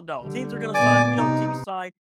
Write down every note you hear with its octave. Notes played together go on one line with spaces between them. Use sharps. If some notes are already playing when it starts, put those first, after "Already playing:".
D3 G3
A#2 B3 D5 G#5 D6
C3 D#4